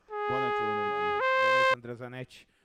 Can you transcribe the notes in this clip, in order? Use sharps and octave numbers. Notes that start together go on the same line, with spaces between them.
G#4
C5